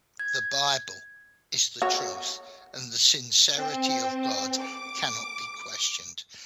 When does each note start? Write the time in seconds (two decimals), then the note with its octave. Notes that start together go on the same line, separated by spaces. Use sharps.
0.19 G#6
1.82 F#4 C#5
3.58 C4
4.61 D6